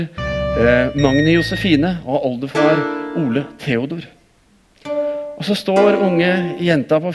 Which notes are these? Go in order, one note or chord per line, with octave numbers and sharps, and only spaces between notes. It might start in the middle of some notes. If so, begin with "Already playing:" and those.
C#2 B2 F#3 D5
A1 A#6
A#3 D4 E4 A4
D4
C4 F4 A#4 B4 C#5 D5